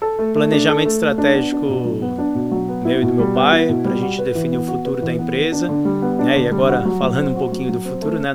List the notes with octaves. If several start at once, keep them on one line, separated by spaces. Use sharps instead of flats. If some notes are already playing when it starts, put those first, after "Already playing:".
A4
A3
A3
D4
A4
A3
A3
D4
B3
D4
B2
F#3
B3
D4
B2
F#3
B3
E4
B2
G3
B3
E4
B2
G3
F#4
B4
E3
B3
F#4
B4
E3
B3
B3
D4
D3
G3
B3
D4
D3
G3
F#4
F#3
F#3
C4
F#4
F#3
F#3
C4
A3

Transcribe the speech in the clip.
planejamento estratégico meu e do meu pai para a gente definir o futuro da empresa. Né? E agora, falando um pouquinho do futuro, né?